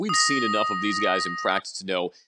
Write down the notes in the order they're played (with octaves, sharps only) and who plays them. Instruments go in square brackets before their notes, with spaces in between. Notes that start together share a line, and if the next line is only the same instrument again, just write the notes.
[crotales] D#6 A#6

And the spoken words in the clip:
we've seen enough of these guys in practice to know